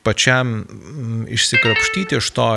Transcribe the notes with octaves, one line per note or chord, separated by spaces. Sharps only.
C5
A#5
A4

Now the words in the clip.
pačiam mm, išsikrapštyti iš to